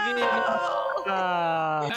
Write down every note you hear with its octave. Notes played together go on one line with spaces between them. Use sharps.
C5 C#5 F5 A#5 C6 G6